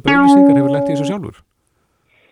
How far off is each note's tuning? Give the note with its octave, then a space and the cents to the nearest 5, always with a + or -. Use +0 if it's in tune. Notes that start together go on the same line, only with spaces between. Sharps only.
C#4 +25